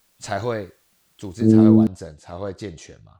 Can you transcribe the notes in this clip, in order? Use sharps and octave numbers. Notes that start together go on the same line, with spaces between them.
A2